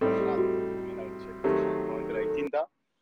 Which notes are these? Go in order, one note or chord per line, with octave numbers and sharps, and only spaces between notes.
A2 G3 C4 D#4 A4
G4
F#4
D#3 F#3 A3 C4 G4
A4